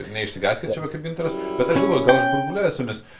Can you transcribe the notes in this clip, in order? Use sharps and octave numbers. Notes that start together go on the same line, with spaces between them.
F#2 G3 E4
C#4
G5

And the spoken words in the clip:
neišsigaskite čia kaip gintaras, bet aš galvoju, gal aš burbulė esu, nes